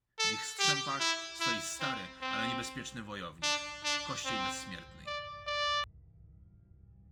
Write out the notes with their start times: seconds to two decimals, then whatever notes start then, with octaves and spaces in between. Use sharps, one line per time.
0.19 A4
0.59 G4
1.00 E4
1.40 E4
1.80 C4
2.21 C4
3.43 D4
3.84 D4
4.25 C4
5.07 D5
5.47 D5